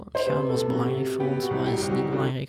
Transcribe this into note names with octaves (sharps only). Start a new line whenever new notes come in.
C5
C3 B4
A4
C3
F#4
C3
B3 G4
F#4
C2
G4
C2
F#4
D3 F#4